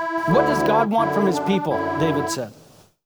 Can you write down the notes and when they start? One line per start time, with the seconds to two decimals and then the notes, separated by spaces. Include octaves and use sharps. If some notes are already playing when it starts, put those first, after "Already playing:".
Already playing: E4
0.26 D2 D3
0.97 F#2 D3 E4
1.33 D4
1.69 F#2 D3 E4